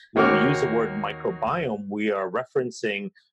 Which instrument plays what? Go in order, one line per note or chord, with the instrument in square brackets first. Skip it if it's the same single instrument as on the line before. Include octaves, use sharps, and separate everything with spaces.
[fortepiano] D#2 A#3 F#4 C#5 D6 F6